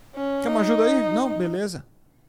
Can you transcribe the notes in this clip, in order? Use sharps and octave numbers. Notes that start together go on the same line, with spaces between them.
C#4
D#4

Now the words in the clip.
Quer uma ajuda aí? Não, beleza.